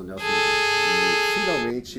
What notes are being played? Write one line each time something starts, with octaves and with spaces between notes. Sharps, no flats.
G#4 A4